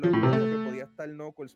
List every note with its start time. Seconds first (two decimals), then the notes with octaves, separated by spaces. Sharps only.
0.03 F3
0.13 A2
0.23 C3
0.33 A3